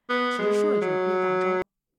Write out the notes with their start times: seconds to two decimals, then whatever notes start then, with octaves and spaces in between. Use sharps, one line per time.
0.10 B3
0.39 G#3
0.82 F#3